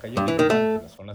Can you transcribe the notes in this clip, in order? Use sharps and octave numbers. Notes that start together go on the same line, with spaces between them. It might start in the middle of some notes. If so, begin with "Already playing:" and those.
G2
E3
D#3
A3